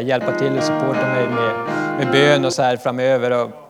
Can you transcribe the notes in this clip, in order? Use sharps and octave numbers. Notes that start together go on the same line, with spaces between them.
F3 G#3 D#4
D#3 A#3 D#4
C3 G#3 D#4
A#2 A#3 F4
D#3 G#3 F4
F3 C4 F4
F3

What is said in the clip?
hjälpa till och supporta mig med, med bön och så här framöver och